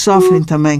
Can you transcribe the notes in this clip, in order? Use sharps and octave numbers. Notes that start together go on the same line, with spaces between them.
F#4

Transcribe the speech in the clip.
sofrem também